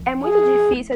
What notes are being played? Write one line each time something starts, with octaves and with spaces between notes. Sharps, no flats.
G#4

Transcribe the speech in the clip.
é muito difícil